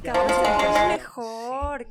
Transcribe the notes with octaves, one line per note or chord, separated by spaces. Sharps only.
F3
F3
G#3
G#3
G#3